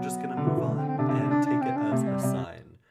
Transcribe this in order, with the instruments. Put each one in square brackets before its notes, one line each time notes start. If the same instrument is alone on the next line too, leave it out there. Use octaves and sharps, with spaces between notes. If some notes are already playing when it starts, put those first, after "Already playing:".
Already playing: [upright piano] F#3 [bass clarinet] B3
[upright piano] D3
E3
E3
[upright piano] D3 [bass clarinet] A3
[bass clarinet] C4
C4
[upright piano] C3 [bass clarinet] D4
[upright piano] C3 [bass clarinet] D4
[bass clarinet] D4
D4
D4
C4
D4
[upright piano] C3 [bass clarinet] A3
[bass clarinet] G3
[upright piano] C3 [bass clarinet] G3